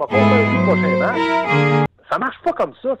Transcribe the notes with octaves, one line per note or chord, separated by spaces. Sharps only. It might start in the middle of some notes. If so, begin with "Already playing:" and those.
G#2 A3 B3 E4 G#4 A4
F#3 C5
E4 A#4
D3 A#3 G#4